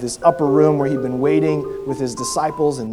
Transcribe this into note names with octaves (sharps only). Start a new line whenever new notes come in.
C5
G4
D#5
C5
A4
G4
F#4
A4
D#4
C6
B5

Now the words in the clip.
this upper room where he'd been waiting with his disciples, and